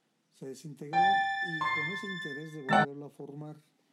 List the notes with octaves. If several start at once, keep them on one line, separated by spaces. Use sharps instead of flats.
G5 A6
C6 C7
D#3 G#3 F#5 G5 E6 A6